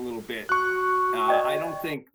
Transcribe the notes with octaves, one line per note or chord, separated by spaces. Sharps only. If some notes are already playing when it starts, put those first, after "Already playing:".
F#4 C#6 F#6
D5 D#5 G5